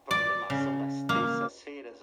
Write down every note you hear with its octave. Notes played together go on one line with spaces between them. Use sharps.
D5
C#3
A#3